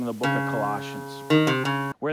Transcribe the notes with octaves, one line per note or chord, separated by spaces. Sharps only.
C#3
D#3
C3
C#3